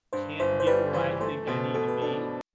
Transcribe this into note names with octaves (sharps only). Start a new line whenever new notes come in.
G2 C5
G1 C5
C5
G3 B4
E3 C5
A3 C5
B2 C5
B2 A4
B4
D4 A4